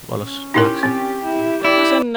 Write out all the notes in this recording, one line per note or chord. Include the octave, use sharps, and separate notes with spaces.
C#4
D#4 E4 G4 A#4
C4
E4
E4 D5